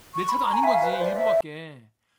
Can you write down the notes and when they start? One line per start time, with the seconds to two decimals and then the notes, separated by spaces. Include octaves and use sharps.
0.14 C#6
0.29 B5
0.43 A#5
0.53 G#5
0.63 E5
0.73 F5
0.83 B4
0.92 C5
1.01 D5
1.16 E5